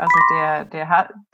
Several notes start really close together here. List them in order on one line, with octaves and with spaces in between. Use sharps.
B5 B6 D6 A#6 C6